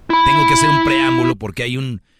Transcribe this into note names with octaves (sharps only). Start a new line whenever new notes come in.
E4 B5